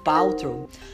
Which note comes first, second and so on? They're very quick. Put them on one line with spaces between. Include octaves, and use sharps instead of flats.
C5 D#4 F#5 A#4